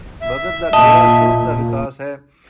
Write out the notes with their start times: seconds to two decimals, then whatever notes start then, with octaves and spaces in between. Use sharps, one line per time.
0.21 E5
0.73 A#2 D#5 A5